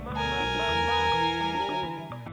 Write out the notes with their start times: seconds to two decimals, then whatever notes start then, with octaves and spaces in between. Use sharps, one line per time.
0.16 A#4 G#5